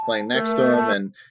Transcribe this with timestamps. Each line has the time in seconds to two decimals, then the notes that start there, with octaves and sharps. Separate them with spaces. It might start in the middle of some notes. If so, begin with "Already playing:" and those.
Already playing: A5
0.34 A3 A#4
0.74 A5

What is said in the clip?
playing next to him, and